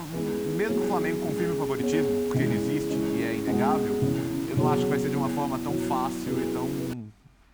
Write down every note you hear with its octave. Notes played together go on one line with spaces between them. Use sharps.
G#3 B3 E4 G#4 B4
F#3 B3 E4 G#4 C#5
G#3 C#4 G#4
B3 G#4 C#5
C#3 E3 G#3
G#3 C#4 E4
B2 G#3 B3 F#4
C#3 E3 C#4
C#3 F#3 B3 G#4 C#5
B3 E4 C#5
B2 F#3 E4 C#5
B2 F#3 E4 G#4 B4
B4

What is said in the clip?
um- mesmo que o Flamengo confirme o favoritismo, porque ele existe e é inegável, eu não acho que vai ser de uma forma tão fácil e tão.